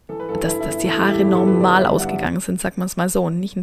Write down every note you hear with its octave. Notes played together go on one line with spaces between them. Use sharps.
E3 A4
B4
G2 A4
E3 E4
E4
B3
A1 A4
G4
G2
E4
G2 G4
A4
B3
B4
G1 D5
G3 E5
G2 F#5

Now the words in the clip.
dass, dass die Haare normal ausgegangen sind, sagt man es mal so, und nicht ein